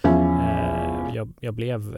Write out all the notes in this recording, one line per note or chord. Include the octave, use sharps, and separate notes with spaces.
E2 F3 C#4 E5 G#5